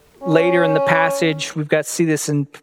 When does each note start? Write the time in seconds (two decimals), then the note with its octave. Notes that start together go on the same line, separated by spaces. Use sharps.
0.23 C#4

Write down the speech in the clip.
later in the passage, we've got to see this in